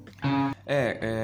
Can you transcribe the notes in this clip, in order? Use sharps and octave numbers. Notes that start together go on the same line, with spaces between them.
C#3